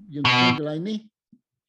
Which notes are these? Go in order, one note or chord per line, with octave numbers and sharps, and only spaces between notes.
B2